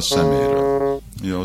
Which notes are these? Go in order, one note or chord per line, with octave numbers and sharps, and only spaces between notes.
C#3
C#3